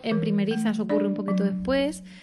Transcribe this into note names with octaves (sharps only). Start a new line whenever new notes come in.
E3 A#4
A3
D4 D5
F#3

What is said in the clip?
En primerizas ocurre un poquito después